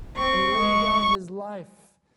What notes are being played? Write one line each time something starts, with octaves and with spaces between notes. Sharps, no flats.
C4 C#6
G#3